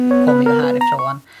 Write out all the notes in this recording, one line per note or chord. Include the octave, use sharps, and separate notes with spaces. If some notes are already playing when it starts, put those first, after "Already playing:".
Already playing: B3
C#5
B4
A#4
B4
A#5
C#6